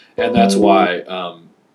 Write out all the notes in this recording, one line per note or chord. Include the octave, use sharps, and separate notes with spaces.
B4
G3
E4